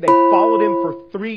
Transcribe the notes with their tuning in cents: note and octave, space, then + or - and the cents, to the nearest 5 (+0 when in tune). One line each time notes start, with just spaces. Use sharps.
E4 +45 C5 +40 B5 +0